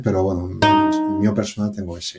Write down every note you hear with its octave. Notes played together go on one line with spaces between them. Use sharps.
D#4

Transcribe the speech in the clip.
Pero bueno, mío personal tengo ese.